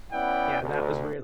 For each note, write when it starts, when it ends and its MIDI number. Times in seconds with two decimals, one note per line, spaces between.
0.13 0.60 59
0.13 0.60 61
0.13 0.60 64
0.13 0.60 74
0.13 0.60 78
0.13 0.60 79
0.62 1.11 38